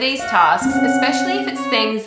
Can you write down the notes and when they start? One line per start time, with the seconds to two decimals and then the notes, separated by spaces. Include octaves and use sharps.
0.19 F#4 F5
0.62 C4 C#4 F#5
1.56 C#5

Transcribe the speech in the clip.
these tasks, especially if it's things